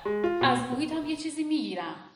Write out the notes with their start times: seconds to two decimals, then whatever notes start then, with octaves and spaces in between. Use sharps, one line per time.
0.05 G#3
0.24 F4
0.41 B2